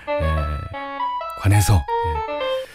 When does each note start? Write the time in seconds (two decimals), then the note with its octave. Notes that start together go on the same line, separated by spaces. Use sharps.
0.08 D4
0.22 C#5
0.37 E5
0.74 C#4
0.99 B5
1.21 E5
1.54 G#5
1.88 A#4
2.15 A4
2.28 D4
2.40 C5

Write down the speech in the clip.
에 관해서 예,